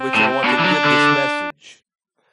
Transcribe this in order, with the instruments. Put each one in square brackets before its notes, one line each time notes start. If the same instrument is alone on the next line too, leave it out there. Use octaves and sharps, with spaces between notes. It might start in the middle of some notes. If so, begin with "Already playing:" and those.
Already playing: [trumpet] C4
[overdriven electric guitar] A2
[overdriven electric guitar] B2 [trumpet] D4
[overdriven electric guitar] E3
F#3
D3